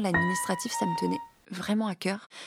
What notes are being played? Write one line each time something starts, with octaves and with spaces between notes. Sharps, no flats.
B5 A#6
A#5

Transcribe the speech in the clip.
L'administratif, ça me tenait vraiment à cœur